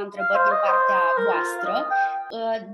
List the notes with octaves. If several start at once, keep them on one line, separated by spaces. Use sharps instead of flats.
F5
C5
D#5
C5
A#4
F4
F5
D#5
G5